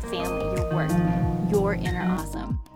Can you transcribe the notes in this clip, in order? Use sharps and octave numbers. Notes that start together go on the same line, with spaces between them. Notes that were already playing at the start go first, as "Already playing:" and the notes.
A#3
D#5
D#3
F3
B2
A#6
F#3